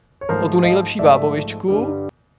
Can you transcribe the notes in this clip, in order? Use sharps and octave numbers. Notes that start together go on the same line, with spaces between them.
C#5
G#2 F3 A3 A#4 C5
D#5 F5
G#2 F3 A3 D5 E5
G2 D3 G3